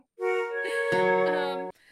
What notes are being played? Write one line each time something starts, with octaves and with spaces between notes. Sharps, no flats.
F#4 A#4
A#4 C#5
F#3